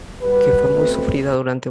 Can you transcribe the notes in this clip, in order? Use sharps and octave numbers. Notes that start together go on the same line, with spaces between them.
B2 G3 B3 B4
B2 A3 C4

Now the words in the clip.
que fue muy sufrida durante